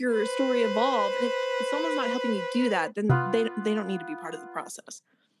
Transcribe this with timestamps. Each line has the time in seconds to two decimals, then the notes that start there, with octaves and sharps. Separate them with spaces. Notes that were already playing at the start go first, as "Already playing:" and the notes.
0.13 B4 C5
3.10 C3 B3 F4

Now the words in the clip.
your story evolve and if someone's not helping you do that then they they don't need to be part of the process